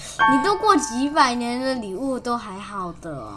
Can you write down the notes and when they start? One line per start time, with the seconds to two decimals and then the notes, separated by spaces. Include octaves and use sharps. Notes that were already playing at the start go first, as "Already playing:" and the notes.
0.19 A5 C#6 G6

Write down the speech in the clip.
你都过几百年的礼物都还好的。